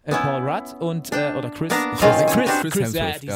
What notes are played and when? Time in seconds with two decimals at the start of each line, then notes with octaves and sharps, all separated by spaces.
0.11 B3 C#4 E4
1.12 D4 G5
1.70 A#3 B3 D4 A#4
2.01 B2 D#3 C4 C#4 F4 F5
2.28 C#4
2.46 C4 D4 F#4 G4 B4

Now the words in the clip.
Äh, Paul Rudd und, äh, oder Chris, Chris, Chris, Chris Chris, ja, Hemsworth, die ja.